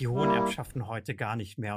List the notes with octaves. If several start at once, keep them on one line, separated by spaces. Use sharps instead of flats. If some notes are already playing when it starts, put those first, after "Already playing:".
G3 A#3 E4